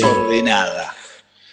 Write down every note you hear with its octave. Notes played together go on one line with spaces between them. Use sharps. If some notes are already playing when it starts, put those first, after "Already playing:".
A4 C#5 B5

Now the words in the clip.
desordenada.